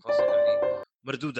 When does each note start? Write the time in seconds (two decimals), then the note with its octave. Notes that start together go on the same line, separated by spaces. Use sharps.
0.09 D5
0.19 C5
0.28 D5
0.47 D5
0.62 C5